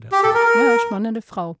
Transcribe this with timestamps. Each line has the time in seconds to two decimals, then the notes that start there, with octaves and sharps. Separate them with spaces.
0.12 G4
0.23 A4
0.34 A#4
0.45 A#4